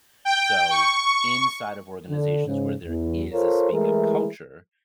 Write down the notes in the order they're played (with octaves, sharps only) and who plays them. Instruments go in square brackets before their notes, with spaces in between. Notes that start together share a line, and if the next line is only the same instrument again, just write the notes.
[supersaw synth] G5
C#6
[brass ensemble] D3
G#2 C#3
E2
F4 A4 A#4 C5 C#5
E3 G#3 A3 E4 G#4 A#4